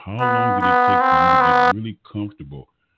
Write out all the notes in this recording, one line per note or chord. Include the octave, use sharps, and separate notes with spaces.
B3
B3
C4
B3